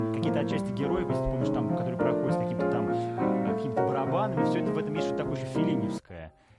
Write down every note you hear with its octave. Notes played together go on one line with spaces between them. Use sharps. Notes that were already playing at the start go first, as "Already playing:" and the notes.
Already playing: A2
F3 A#3
G3
C4 F4 G#4
C3
D#3 G#3 C#4
F3
A3 D4 F4 A#4
F3
G#3 C#4 F4 G#4
A#2
G3 C4 D#4 F#4
A3
C#4 F#4 A#4
C3
F3 A#3 D#4
G#3
C#4 F4 G#4
C3
E3 G3 A#3 D#4